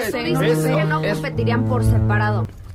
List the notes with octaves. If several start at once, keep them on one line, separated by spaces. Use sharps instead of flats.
D#3
A2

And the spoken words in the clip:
Tú sé, dices no es- que no es- competirían por separado.